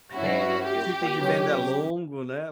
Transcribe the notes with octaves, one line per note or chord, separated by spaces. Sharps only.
G2 F#3 C#4 E4 F#4
G4
C#3 F#3 C#4